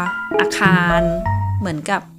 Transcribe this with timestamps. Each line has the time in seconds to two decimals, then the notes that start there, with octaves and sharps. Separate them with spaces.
0.06 B5 F6
0.31 E4 G#4
0.65 E3 F3
0.90 F#1 E5
1.26 G2 A#5